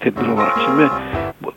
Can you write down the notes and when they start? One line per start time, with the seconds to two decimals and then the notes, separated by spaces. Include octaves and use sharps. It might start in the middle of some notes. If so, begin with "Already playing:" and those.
0.16 G#2 C#3 F#4 E5
0.36 C4 C#4 F4 A4 C6 A#6
0.56 A#3 G#4 A#4
0.91 C2
1.13 G1 A#3 E4 B4